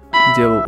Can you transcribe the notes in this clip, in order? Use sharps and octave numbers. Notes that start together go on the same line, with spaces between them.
E5 B5